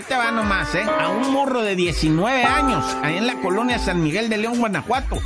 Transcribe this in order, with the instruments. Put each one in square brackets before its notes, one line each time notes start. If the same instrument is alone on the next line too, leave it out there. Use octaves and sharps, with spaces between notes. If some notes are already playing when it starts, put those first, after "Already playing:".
[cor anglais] D4 [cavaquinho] C#5
[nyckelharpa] C#4 B4 [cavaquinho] D#4 C6 D#6 [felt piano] D#5
[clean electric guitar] C4 G4 A4